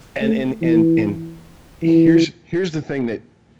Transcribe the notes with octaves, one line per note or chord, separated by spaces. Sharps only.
A3
E3
E3